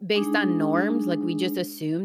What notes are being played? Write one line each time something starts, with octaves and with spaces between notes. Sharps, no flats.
G#3 D4 D#4 G#4